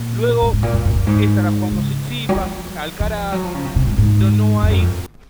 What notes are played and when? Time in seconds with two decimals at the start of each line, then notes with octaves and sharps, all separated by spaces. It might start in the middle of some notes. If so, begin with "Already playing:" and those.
Already playing: A#2
0.42 G#2
0.53 G#2
0.63 A#2
0.73 F#2
0.85 F#2
0.95 F#2
1.07 G#2
1.71 C#3
2.29 F#3
2.36 F3
3.00 F3
3.32 F#3
3.44 F3
3.55 C#3
3.65 C3
3.76 C3
3.87 G#2
3.98 G#2
4.63 F2
4.70 F#2
4.78 F2